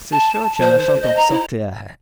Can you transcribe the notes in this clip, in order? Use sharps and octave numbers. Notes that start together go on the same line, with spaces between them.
A5
C5
C5
D#5
A#5
E4